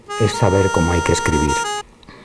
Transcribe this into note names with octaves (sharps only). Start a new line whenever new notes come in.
G#4
A#4
A#4
A#4
G#4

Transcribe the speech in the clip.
es saber cómo hay que escribir.